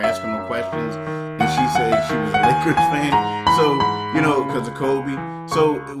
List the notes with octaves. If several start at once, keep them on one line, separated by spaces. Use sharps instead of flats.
F#2 E5
F#2
D#3
D#3
D#2 F#5
G#5
D#2 F#5
E5
D#3
F#5
D#2 G#5
E3 G#5
G#2 A#5
E3 B5
G#2 B5
C#3
C#2
C#2
E3
C#2 C#6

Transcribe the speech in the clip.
asking him questions, and she said she was a Lakers fan. So you know, because of Kobe. So